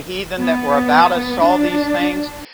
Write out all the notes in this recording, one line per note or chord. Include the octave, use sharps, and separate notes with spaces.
B3
D4